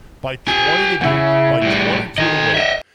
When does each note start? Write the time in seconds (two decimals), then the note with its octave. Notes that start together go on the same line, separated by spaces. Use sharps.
0.48 G4 G#5
1.01 E2 C#3 E4 F#5
1.62 A2 G3
2.18 D#3 A4 D#5
2.54 D#5 E5